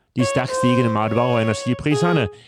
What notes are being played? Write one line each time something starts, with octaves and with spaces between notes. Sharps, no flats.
C#5
C5
C#5
G#4